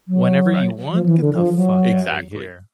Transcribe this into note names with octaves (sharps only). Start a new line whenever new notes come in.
F#3
F3
E3
D3
F3
F#3